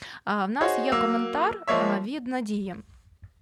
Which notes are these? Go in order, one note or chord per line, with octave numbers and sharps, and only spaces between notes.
D#4 F#4 G#4 C5 C#5
F#3 A#3 E6
F3 G#3 A#3 C#5 E5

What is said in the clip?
В нас є коментар від Надії.